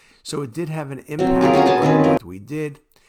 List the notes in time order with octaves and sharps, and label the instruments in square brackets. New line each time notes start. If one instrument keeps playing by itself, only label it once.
[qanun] F#3 C4
F4 G4 G#4 A#4
C#4 F#4 G#5 A#5
B3 C#4 G#5 A5
D#3 C4 C#4 B4
F3 A#4